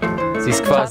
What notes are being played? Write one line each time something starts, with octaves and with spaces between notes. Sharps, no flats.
D#2 F3 A3
E3 C5
A2 A3
A#3 C#4 E4 A4 A#4
G2 C#5